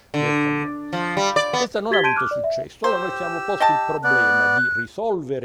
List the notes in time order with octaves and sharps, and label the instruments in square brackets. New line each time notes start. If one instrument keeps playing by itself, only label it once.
[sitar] D3
F3
G3
D5
B3
[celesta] F#4 G4 G#6 A6 B6 G7
A5 C6 G6 G#6 D7 D#7
D6 F6 F#6
D5
E5
[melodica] G4 E6 [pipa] C5
[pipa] D#5 G5 A5
[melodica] B3 D5 [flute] F#6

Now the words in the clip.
del condono. Questa non ha avuto successo, allora noi ci siamo posti il problema di risolvere